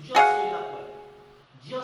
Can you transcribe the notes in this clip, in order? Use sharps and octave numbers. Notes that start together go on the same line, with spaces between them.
F#4 G#4 F5 F#5